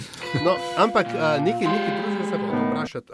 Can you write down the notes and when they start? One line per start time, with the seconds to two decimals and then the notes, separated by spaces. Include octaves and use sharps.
0.23 F4 B4
1.06 A#2
1.66 G#3 G4 C6
2.50 A2 D#3 B3